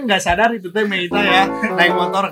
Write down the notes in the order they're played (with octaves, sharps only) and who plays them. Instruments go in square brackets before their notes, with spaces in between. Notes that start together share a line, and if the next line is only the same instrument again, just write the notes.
[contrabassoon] F2 [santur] F5 G#5 B5
[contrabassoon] A1 [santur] B4 C#5 F5
[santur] F5 A5
[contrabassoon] F#3 [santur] B3
[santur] A4 C5 E5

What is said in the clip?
nggak sadar itu teh Meita ya. Naik motor